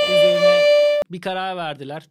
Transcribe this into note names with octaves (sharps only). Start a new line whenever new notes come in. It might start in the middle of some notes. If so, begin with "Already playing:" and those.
Already playing: D5
D5